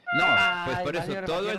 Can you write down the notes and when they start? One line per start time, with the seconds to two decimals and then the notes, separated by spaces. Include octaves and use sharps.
0.08 F5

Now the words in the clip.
No, Ay, pues por eso todo Rafael.